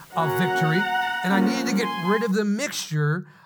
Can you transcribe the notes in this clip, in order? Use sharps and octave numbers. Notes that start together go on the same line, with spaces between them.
F#3 A#3 C#4 F#5 A#5
F3 A#3 C#4
G#5 C6